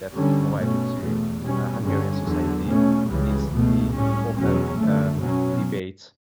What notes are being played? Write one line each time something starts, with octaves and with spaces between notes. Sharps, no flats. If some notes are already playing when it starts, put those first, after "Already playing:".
G2 D3 G3 C#4
B2 A3 C#4
E2 B2 A3
B2 G3 C#4
G2 D3 G3 C#4
E2 D3 F#3
B2 A3 C#4
C#2 C#3 E3 G3
C#2 B2 A3
A2 G3 C#4
E2 B2 F#3 C#4
F#2 D3 A3
B2 F#3 C#4